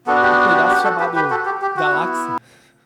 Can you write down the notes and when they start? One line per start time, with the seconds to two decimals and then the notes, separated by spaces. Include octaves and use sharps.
0.07 B3 D4 F#4 A4
0.22 G4
0.53 G4
0.70 G4
0.84 F#4 A4
1.00 G4 B4
1.15 G4 B4
1.30 F#4 A4
1.46 G4
1.62 G4
1.77 F#4
1.92 B3 E4